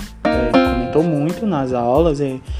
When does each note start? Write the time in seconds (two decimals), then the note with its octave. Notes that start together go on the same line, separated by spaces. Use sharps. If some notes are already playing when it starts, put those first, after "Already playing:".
0.25 A#3 D#4
0.54 C4 F4